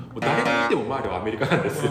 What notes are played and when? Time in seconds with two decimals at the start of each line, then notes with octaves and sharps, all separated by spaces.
0.22 A#2
0.45 A#2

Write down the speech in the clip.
う誰が見てもマーレはアメリカなんですよ。